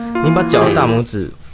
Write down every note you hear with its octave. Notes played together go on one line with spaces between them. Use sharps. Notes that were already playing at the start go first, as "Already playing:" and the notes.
Already playing: A#3
F4
E3
F4
E3 G#4
G4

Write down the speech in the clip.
你把脚的大拇指